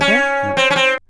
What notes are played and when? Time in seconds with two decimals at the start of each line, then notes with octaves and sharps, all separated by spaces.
0.01 C#4
0.57 C4
0.70 C#4
0.76 C4